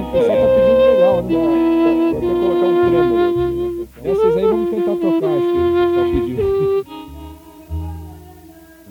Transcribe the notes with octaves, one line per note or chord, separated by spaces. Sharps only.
C5
A#4
E5
C5
E4
F4
G4
A4
A#4
A4
F4
F4
F4
E4
G4
F4
A4
G4